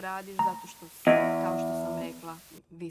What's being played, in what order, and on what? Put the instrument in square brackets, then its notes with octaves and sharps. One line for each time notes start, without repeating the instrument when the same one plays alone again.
[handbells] A#5
[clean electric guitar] E2 [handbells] D#5 G#6